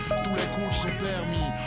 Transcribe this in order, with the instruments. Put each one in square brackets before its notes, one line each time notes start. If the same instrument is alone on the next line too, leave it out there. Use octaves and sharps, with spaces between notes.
[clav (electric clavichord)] D#5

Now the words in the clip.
Tous les coups sont permis,